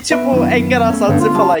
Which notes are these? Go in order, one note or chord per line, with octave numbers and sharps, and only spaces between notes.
B3 B4 E5
F#2 D#3 D4 E4
A3 C#4
G2 D3
F4
G3 C#4 A5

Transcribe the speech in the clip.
tipo, é engraçado você falar